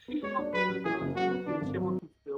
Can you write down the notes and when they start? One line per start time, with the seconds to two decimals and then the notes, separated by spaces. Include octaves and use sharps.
0.08 B3
0.23 G#3 C#5
0.39 D4
0.53 F#3 B4
0.69 A1
0.85 E3 G#4
1.01 F#1
1.16 F#3 F#4
1.31 B3
1.46 D3 D4
1.61 G#1
1.78 F#3